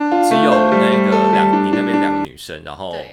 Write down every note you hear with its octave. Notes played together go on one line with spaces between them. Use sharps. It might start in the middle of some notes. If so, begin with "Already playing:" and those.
Already playing: D4
F4
A3
C5
G3
G3
A4
G3
D4
D4
D4